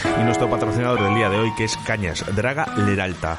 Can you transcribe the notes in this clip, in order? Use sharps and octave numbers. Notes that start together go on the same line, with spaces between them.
E4 G#4 D5 F5 F#5
B4 F#5 G5 C6 C#6
A#5
B3 D#6